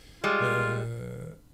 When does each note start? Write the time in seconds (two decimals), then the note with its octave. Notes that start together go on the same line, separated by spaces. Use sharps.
0.24 G3 G#3 F4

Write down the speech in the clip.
Euh,